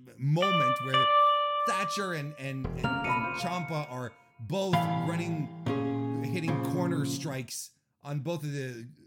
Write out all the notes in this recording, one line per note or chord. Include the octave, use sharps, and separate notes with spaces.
D5
D5
E1
C3 A3 A#3 C#4 A#4 F6 F7
C3 A4 D#5 B5 C#7 D#7
F4 C5
A2 E3 G3 F5 B5
A#2 C#4 G#4
A#2 C#3 F3